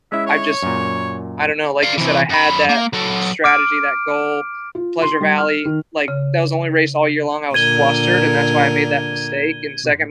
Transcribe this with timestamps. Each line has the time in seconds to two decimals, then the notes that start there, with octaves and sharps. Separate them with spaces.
0.12 G#3 C#4 E4 E5
0.26 C#5
0.63 F#2 A#2
1.83 D5 F5
1.98 C3 E3
2.29 F#2 B5
2.69 A#3
2.93 F#3 A4
3.44 D6 F6 D7
4.75 F4
5.02 C6
5.21 G3
5.38 F6
5.65 D#3
6.08 C#3
7.54 A#2 D3 A#4 G#6 D#7 G7